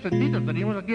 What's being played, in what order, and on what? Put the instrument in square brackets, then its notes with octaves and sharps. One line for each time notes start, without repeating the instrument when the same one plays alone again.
[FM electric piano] B2 G#3 F4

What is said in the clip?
sentido, estaríamos aquí